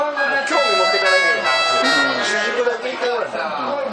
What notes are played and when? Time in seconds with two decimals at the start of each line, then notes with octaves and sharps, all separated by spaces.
0.17 G#5
0.51 E5
1.04 C#5
1.44 E5
1.84 A#4
2.18 G#3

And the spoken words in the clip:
興味持ってからでいい話。主軸だけ言ってからさ